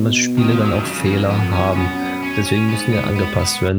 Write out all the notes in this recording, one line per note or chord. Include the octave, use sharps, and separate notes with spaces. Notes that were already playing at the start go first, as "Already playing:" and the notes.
Already playing: B2
D#3
F3
F#3
D#3
F#2 C#3
F2
A#3
F2
B3
C#4
C#4
F#2 B3
C#4
C#4
G#2 B3
B3
B3
B3